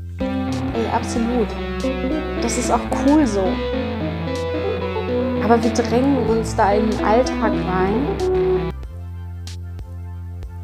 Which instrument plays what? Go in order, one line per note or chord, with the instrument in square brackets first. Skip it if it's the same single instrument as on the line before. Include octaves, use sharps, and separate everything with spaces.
[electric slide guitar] G3 [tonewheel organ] C4
[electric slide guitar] B2
E4
G3
F#3
F#3
[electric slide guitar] F#3 [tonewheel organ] C4
[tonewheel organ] C4
[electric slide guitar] F#3 [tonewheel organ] D#4
[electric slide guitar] A3 [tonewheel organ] E4
[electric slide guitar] A2 [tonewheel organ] E4
[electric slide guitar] A2 [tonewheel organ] C4
[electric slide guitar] A2
[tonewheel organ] B3 [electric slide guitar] B4
[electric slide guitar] A3 [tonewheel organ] C4
[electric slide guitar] E3 [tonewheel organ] D#4
[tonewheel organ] C4 [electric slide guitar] B4
[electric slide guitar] F#3 [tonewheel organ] D#4
[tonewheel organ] G4
A4
[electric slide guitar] F#3 [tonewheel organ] B4
[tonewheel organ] A4
[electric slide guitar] B3 [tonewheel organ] B4
[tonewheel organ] C5
[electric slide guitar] D#3 [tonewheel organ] B4
[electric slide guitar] A3 [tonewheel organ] E4
[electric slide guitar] E3
[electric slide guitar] A2 [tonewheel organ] A4
[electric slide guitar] A2
[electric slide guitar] B3 [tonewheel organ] B4
[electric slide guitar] B3 [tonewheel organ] E4
[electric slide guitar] B3 [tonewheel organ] E4
[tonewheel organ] D#4
[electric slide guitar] E3 [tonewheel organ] E4
[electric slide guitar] G2 [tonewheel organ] F#4
[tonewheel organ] A4
[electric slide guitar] G2 [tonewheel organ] G4
[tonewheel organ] F#4
[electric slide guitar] E3